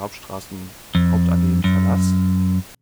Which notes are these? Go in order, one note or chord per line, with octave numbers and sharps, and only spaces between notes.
F2
F#2